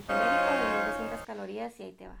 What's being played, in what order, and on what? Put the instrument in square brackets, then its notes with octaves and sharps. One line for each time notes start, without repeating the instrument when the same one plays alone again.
[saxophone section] F#3 C#4 D#4 F4 C5 F5